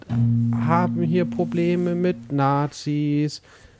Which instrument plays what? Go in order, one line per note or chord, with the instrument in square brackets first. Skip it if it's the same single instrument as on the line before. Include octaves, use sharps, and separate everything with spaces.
[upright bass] A#2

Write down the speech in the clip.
haben hier Probleme mit Nazis.